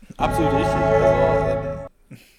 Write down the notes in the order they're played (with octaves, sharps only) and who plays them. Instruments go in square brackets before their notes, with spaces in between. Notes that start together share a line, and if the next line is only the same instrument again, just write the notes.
[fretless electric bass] D1 G#1 B2 [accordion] C#4 [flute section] A4 C#5 E5